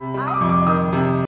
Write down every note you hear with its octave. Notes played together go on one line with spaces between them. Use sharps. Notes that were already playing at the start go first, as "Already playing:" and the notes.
Already playing: C3 B5
G3
D#6
D6
F2 C#6
D6
D#3 D#6
C3